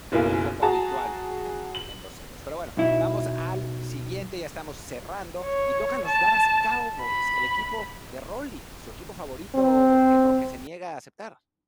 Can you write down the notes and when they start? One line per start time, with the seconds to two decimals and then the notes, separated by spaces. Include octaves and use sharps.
0.12 F#1 B1 A#3 E4 F4 G#5
0.62 F#4 G#4 A5 A#5
1.75 F#7
2.77 B1 E4
5.44 C#5
6.06 A5
7.01 B5
9.55 C4